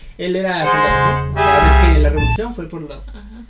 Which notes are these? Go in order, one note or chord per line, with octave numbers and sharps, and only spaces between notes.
G#3 C5 F#5
E1 C#3
G3 G#4 E5
C2 F#3
A#1 F#2 A5